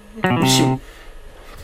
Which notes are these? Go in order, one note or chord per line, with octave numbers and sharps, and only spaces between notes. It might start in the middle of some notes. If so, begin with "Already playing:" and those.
F#3
B2
E3
C3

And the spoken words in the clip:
mislim,